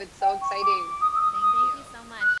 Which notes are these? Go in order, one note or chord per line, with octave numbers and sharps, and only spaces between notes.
G5
C#6
D6
D#6
E6
D#6
D#6
F#6